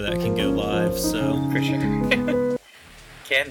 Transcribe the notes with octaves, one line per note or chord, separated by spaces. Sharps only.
F3
A#3
C#4
C#4
F3
F3
D#4
C#3
C#3
C#3
D#4
G#3
B3
B3
B4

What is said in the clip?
that can go live. So for sure. can